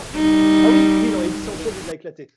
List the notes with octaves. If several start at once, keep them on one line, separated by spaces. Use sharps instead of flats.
G3 D#4